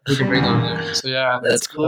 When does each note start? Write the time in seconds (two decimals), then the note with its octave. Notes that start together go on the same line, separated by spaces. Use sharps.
0.20 G3
0.27 F#2
0.35 E2
0.43 G2
0.50 A#3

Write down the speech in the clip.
who can bring them there. So yeah, That's That's cool.